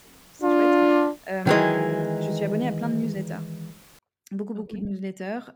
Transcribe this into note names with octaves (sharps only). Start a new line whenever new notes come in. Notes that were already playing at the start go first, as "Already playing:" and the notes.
D4 F4
D#3 E3 G#3